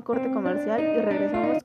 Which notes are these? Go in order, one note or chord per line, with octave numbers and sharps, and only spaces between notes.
C4
D4
D#4
D4
F4
D#4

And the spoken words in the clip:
corte comercial y regresamos